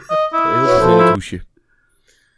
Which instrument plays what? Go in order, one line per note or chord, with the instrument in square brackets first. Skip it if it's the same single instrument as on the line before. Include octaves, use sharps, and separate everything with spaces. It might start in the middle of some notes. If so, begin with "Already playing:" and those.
[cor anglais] D#5
E4
[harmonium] F#4 B4 C#5
F3 A4 C5
[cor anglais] E4